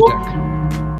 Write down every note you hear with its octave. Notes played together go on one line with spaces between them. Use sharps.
F#3 C6
D#2
D#2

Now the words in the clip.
Bojack.